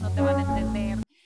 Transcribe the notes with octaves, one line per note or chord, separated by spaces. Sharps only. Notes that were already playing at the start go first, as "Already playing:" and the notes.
Already playing: F#2
C#4
A1 A2